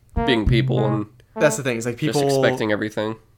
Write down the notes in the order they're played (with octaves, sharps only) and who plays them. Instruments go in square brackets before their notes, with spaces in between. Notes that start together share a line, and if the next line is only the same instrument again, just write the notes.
[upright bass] C#3 [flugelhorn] A#3
[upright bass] C3
[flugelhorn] G#3
A3